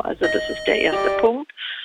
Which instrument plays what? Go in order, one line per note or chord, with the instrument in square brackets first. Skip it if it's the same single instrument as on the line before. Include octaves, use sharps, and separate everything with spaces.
[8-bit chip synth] D#5 [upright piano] A#6
[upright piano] G4 [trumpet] D5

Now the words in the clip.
Also das ist der erste Punkt